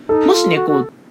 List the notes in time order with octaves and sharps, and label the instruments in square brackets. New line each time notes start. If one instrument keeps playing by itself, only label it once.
[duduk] D#4 [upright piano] A4
[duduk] F4
F#4
F#4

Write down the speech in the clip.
もしねこう